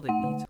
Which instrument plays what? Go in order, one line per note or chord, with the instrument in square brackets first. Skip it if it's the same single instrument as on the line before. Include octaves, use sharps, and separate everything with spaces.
[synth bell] A3 F#5
D3